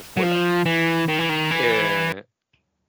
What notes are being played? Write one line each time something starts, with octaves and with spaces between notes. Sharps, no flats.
F#3
F3
E3
D#3
E3
D#3
E3